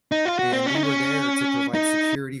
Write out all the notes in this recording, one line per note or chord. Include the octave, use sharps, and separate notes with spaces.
D#4
F4
F#4
C4
C#4
D#4
C#4
D#4